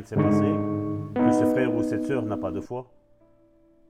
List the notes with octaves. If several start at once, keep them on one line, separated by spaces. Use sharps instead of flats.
G#2 D3 G#3 D#4 C#6
B3 D#4